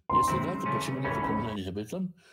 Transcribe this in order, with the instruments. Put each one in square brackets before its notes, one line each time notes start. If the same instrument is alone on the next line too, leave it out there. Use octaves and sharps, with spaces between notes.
[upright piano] C6
[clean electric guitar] F#2 D#3 G#3 C4 E4
C#3 E3 A3 C#4
[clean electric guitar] C#3 E3 A3 C#4 [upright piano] B5
[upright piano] B5